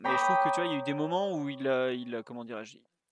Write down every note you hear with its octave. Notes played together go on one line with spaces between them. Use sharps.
C#5 G5 A#5 B5 D6 D#6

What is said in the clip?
Mais je trouve que tu vois, il y a eu des moments où il a, il a comment dirais-je,